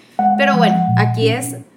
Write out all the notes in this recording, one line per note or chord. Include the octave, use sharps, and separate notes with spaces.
G#3 F#5
F3
A#2
C#4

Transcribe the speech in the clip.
Pero bueno, aquí es,